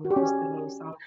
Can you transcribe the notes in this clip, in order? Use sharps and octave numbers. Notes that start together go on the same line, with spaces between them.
F#4
G4
C#4